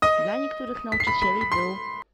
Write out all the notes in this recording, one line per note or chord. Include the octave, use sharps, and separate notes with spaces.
D#5 D#6
B6
C7
B5 B6
B5 B6
B6
C6 C7